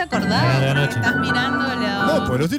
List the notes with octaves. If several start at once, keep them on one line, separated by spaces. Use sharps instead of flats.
F#1 F#2 D3 G6 B6
G6 B6
F#6 A6
F#1 F#2 D3 F#6
E6
D6 F#6
E6
D6 F#6
F#2 E3 A3 C4 D6 F#6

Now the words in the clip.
acordás? larga Porque noche. estás mirando lo... No, pues lo estoy